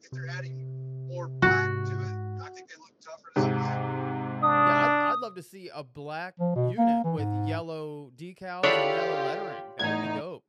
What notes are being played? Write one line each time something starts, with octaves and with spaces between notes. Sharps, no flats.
C3
G#2 F#4
G#2 C3
D4 D#6
F3
B2
A#3
E3
G#2
D3 D4 E4 F4 G4 G#4 C#5 B5
E2 A2 D#4 G#6